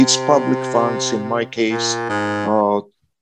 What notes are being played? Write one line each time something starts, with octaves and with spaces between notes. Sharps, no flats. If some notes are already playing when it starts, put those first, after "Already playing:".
Already playing: C3
A#2
G#2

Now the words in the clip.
It's public funds. In my case, uh,